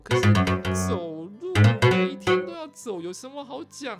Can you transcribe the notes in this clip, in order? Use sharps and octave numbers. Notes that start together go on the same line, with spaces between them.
B2
G#2
F#2
F#2
F#2
G#2
A#2
B2
F#3
F#3